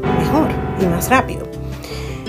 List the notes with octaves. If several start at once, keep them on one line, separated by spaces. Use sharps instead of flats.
E1 G2 A#2 D3 B3 G#4